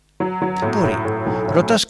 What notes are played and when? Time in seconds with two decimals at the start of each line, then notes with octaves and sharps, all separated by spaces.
0.20 F#3
0.42 F#3
0.62 A2
0.84 A2
1.05 A2
1.26 B1
1.48 A2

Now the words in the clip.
Δεν μπορεί. Ρωτάς